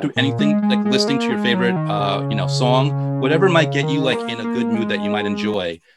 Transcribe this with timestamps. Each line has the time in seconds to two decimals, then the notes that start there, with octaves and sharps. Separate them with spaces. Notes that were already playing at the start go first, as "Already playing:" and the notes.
0.16 A#2
0.39 G#3
0.62 G#3
0.85 G#3
1.08 A#3
1.31 G#3
1.54 F#3
1.76 D#3
1.99 C#3
3.83 D#3
4.13 A#3
4.44 A#3
4.74 G#3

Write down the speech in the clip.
through anything like listening to your favorite, uh, you know, song, whatever might get you like in a good mood that you might enjoy